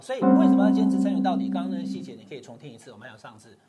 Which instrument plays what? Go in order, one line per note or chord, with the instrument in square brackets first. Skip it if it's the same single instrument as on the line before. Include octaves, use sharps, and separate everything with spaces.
[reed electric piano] G3 A3 C4 C#4 C5 F#5